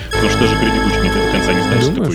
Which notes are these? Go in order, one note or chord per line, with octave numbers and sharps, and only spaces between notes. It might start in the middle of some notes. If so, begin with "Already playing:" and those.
G#1 A4 G#6